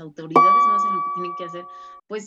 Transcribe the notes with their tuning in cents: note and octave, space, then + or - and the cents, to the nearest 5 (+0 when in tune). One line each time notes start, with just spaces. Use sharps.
D6 -40